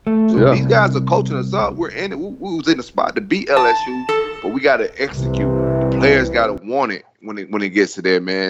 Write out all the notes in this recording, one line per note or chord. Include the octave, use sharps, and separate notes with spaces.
A3
C2
A5
A4
C2 C3 E3